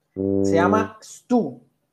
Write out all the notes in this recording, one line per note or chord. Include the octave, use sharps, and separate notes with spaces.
G2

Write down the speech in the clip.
Se llama Stu.